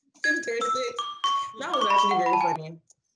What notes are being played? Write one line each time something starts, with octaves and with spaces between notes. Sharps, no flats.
G#6
E6
D6
C#6
D6
C#6
B5
C#6
F#5
B5
A5
G#5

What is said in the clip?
fifth or sixth. That was actually very funny.